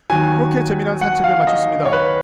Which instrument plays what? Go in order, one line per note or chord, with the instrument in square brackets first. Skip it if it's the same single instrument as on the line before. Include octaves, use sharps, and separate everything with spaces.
[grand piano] D#2 D#3 F#3 G#5
F#5
F5
D#5
C#5
B4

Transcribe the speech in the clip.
그렇게 재미난 산책을 마쳤습니다.